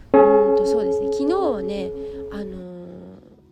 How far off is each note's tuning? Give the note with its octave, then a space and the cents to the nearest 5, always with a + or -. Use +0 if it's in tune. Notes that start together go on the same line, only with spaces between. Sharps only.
C#4 -10 G#4 +45